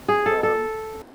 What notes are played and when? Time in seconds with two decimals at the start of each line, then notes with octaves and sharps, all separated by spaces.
0.08 G#4
0.26 A4
0.43 A4